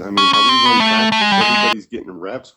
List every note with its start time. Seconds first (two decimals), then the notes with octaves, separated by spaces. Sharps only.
0.17 C#4
0.34 C#4
0.49 C4
0.65 B3
0.80 A3
1.12 A3
1.21 G#3
1.32 G3
1.41 G#3